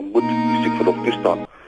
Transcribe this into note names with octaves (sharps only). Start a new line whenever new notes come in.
B2 A#3 D#4 A#4
B2 G#3 B3 D#4 G#4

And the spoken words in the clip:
moet die siekverlof toestaan.